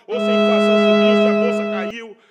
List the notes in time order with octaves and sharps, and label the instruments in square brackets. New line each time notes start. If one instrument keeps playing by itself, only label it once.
[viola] G#3 E5